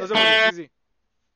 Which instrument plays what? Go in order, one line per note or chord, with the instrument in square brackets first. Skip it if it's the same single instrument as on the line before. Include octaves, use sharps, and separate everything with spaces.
[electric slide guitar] A3